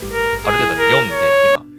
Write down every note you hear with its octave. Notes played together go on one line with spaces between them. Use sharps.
A#4
G#4
A#4
C#5